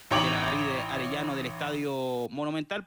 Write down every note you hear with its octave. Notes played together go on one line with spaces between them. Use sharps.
A1 D#4 C#5 G5 D6 F#7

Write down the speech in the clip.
de la David Arellano del Estadio Monumental.